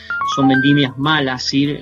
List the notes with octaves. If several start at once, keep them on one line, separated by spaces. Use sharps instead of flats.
F6
C#6
D#6
G5
G6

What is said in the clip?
son vendimias malas, ¿sí?